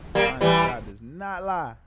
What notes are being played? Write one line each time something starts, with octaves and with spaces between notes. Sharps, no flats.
G3 A#3
E3 G3